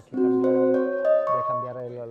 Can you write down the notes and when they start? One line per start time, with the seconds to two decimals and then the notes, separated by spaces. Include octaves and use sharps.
0.14 C4 F#4
0.44 C5
0.74 C#5
1.05 D#5
1.27 C#6